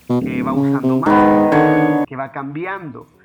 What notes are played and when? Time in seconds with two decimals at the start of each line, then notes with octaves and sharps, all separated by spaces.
0.10 B2
0.21 D1
0.56 C#3
0.83 C3
1.06 G#2 D#3 B3
1.52 D3 D#3 C#5